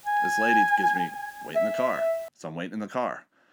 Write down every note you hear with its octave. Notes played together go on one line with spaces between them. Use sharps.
G#5
E5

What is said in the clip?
this lady gives me wait in the car. So I'm waiting in the car.